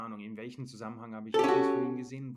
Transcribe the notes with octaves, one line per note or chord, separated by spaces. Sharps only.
C#4 F#4 G4 A4